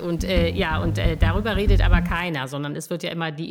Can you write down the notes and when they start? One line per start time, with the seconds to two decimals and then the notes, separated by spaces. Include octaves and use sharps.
0.19 F#2
0.37 F2
0.59 C#3
0.71 F#2
0.84 G#2
1.04 D3
1.21 G2
1.35 G2
1.55 D3
1.67 F#1
1.93 F3
2.09 C#3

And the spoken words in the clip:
Und äh, ja, und äh, darüber redet aber keiner, sondern es wird ja immer die